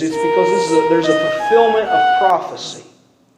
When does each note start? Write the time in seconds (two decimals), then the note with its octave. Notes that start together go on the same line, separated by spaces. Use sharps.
0.13 A#4
0.70 A#4
1.06 D#5
1.41 G#5
1.87 F#5